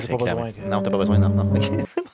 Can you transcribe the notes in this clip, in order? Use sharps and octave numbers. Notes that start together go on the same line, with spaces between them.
G3
G2 G#3
G#2 C#3